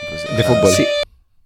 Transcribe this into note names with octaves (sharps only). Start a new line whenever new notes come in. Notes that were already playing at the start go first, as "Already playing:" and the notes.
Already playing: D5
D#5
D5